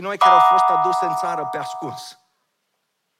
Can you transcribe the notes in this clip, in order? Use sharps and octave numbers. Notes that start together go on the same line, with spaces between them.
E5 F#5 A#5 B5 D6 D#6